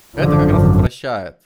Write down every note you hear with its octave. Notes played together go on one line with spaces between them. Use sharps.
G#1 F#2 D3 F3